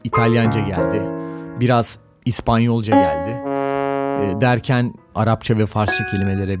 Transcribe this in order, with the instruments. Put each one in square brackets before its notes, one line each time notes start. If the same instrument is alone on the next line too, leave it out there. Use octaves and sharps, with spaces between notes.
[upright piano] A4 C6 D#6 C7
C#2
E3 C#4 A#4 C5 C#5
[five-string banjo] C#4
[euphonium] C#3
[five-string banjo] F#4 [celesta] G#6 D#7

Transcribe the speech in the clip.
İtalyanca geldi. Biraz İspanyolca geldi. E, derken Arapça ve Farsça kelimelere